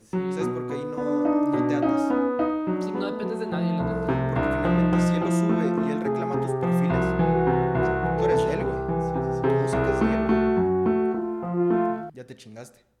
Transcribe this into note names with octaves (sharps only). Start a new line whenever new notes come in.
F#3
B2
B3
B3 D4
D#4
B2
C#4 D#4
B3
D#4
F#3 D4
B3
A3
F#3
F3
C2
C3
C2 D4
F3
D#4
F3
F3 E4
A3
F4
A3
C3 G#4
C3
G4
F3
C2 F#4
E3
F#4
C3
C2 F#4
E3
A4
C2
C2 G4
E3
C3
C3 G#4
C2
G4
A3
A3 F#4
F#2
A3
A3 F4
F3
F4
A3